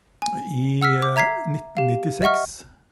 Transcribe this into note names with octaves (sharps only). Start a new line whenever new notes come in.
G#5
F#5 E6 F6 B6
D6
E5 A#5 G#6 B6 C7
G4 F5
D#5 E5 F#5 C#6 F6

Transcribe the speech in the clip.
I 1996 eh,